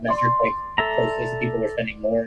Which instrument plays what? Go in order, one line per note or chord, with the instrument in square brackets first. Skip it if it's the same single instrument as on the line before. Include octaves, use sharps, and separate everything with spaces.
[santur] D5 C6
[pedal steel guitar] A4 E5 A#5